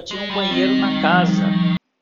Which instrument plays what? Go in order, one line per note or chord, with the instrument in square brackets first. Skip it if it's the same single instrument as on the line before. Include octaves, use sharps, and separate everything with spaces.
[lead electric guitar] G#3
G3
[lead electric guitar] D#3 [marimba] C4
[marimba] C4
G#3
G3
F3
G3
G3
F3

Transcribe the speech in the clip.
tinha um banheiro na casa.